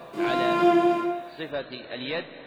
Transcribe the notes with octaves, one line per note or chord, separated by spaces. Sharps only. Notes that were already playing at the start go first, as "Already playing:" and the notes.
F4